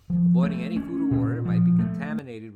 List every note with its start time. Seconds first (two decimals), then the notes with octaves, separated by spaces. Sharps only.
0.10 F3
0.43 A3
0.76 C#4
1.11 A#2
1.45 F3
1.79 A3